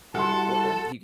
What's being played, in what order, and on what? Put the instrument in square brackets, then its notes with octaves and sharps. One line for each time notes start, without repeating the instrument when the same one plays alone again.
[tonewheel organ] G3 E4 F#4 [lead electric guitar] A4 [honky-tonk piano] F#5 C6 [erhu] A5